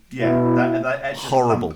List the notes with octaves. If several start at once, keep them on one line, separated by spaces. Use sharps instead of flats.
B2 E4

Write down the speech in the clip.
Yeah, that that it Horrible.